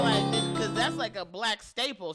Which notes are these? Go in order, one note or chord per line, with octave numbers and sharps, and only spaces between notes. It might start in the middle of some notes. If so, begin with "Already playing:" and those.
Already playing: C#2 C#3 F3
G4
F4
E4
E4